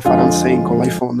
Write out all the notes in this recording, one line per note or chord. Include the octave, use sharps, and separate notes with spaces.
F2 D3 G#3 F4
F2 D3 G#3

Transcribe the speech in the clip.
fare Unsane con l'iPhone